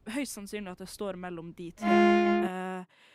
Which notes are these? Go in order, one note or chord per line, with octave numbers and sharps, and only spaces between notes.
G#3 F4